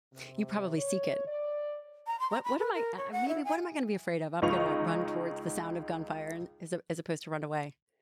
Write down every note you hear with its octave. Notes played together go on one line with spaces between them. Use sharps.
C3
C#5
D5
A#5
C6
A#5
B5
B4
A#4
C#5
F#5
E4
G#5
C#2 D#4 F4 C#6 F7